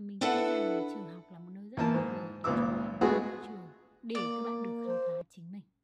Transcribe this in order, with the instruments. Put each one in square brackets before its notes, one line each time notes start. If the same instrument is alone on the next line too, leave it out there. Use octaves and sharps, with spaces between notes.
[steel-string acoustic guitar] D4 E4 A4 B4 F#5
[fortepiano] E2 A#3 A5
G#2
G#1 C#2 A#2 B3 D6 E6
G#3 A3 B3 F#4 G#4
[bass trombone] A#3 [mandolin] D5
[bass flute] C5